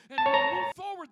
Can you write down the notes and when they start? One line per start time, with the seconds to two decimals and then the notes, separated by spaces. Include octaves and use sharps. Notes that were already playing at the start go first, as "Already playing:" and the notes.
0.18 A5
0.26 C#5
0.34 A#5